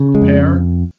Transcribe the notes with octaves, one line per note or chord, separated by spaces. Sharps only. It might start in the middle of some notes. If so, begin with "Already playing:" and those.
Already playing: C#3
G#3
F2